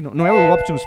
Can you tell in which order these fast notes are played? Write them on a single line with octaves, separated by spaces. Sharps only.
F5 E5 A5 B4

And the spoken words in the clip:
não, não é o Optimus